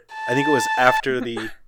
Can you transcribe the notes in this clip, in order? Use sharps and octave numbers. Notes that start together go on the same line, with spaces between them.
A5